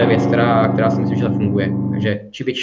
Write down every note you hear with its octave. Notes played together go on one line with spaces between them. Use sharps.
G2 B2 D3 C#4 F4 F#4